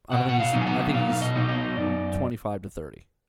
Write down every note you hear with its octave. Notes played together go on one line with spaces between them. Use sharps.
B2 F#5
F#5
F5
F#3 B3 D#4
G#5
F#5
B2 F5
D#5
F#3 B3 D#4
D#5
F#2 D5